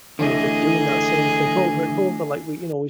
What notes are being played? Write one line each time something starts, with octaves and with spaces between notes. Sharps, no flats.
D3 E3 A3 G#4 D#5